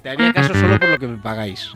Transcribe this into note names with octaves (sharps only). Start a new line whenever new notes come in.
A#3
C#3
G2
G#2
C5